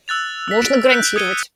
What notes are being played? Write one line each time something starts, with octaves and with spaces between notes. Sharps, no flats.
E6 F#6 A6 F7
E6 B6
D7
F#6 G6 B6
D#6 G#6 C#7 D#7 G7